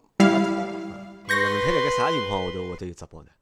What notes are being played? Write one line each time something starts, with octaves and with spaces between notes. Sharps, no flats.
G3 E4 F5
B4 C6 C#6 G6 A#6